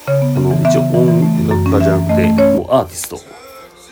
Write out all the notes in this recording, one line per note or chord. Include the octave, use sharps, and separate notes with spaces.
C#3 C#5
B3
C#3
E3
B3 E5
C#3
E3
E3
A3
F#2
F#2
C#4
E3 E5
F#2
A3 D#5
A3
C#4 C#5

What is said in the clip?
あの一応音楽家じゃなくてもうアーティスト